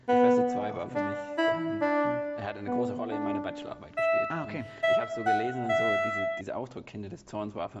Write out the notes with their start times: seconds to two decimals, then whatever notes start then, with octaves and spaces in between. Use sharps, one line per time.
0.08 B3
0.95 D4
1.38 E4
1.81 D4
2.67 B3
3.11 D4
3.97 E5
4.83 E5
5.26 F#5
5.69 E5